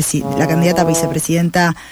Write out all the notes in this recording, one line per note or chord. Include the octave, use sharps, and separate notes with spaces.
C#3
E3